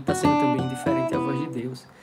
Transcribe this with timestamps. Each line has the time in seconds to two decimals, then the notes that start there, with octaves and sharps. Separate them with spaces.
0.08 F#4
0.25 D4
0.58 F#5
0.86 E4
1.13 B3